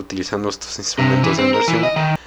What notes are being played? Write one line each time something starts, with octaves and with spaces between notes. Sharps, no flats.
C3
E3
C4
A#4
E3
D#5
D#3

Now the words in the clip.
utilizando estos instrumentos de inversión